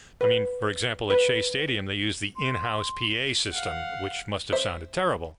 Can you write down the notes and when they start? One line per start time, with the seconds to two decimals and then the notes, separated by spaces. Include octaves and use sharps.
0.21 B4
1.10 B4
2.36 C6
3.51 F5 F#5
4.52 C5 E5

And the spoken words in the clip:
I mean, for example, at Shea Stadium, they used the in-house PA system, which must have sounded terrible.